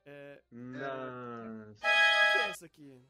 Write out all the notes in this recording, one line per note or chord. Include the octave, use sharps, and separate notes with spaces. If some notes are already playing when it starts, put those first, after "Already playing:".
D#5 E5 G#5 G#6